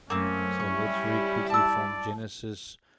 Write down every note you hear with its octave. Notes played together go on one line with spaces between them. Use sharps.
F#2 A3 A#3 C4 C#4
G3 E4 C#6
D5 A5 E6